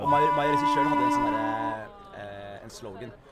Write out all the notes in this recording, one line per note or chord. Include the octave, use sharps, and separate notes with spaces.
D4 B5